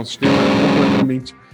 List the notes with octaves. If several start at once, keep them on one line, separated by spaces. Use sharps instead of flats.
F#3 G#3 C#4 D4 G#4 C5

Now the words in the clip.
um sistema completamente